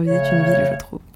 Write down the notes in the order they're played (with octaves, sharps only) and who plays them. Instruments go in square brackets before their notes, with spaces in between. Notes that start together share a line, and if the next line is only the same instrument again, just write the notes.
[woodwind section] C#3 A3 C#5